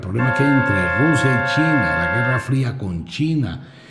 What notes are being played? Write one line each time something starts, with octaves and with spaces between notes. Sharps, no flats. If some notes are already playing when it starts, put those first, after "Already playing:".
C5 C#5 F5 A5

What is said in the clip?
problema que hay entre Rusia y China, la Guerra Fría con China,